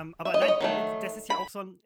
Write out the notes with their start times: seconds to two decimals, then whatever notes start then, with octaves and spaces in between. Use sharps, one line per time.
0.25 E5
0.34 D#5
0.42 C#5
0.48 D#5
0.61 D#3 F#3 A3
1.30 B5